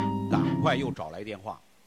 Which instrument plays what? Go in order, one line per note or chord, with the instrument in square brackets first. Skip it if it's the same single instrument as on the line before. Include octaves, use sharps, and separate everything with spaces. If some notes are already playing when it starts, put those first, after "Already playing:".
Already playing: [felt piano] G#2 G3 C4 G4 [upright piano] A#5
[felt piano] C#3 F3 C4 E4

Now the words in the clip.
赶快又找来电话，